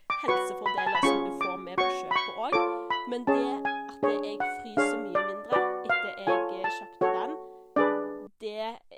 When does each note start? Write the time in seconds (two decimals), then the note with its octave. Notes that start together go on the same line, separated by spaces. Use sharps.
0.10 D6
0.28 F#4 B4 C#6
0.66 B5
0.78 G#5
0.86 A5
0.95 B5
1.03 C#4 F4 G#4 C#5 C#6
1.41 D6
1.78 F#4 C#5 C#6
2.11 B5
2.16 C#6
2.52 F4 A4 C#5 D6
2.90 B5
3.27 C#4 G#4 C#5 A5
3.65 G#5
4.03 D4 G#4 C#5
4.40 F#5
4.77 D4 G#4 C#5 F5
5.15 D5
5.52 F#4 B4 D5
5.90 F5
6.27 F4 A4 C#5 G#5
6.64 A5
7.01 F#4 A4 C#5
7.76 D4 G#4 B4 D5